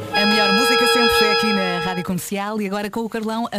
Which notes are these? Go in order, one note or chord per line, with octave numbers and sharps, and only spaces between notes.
A#4 G#5 E6 G#6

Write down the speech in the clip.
A melhor música sempre é aqui na Rádio Comercial e agora com o Carlão, a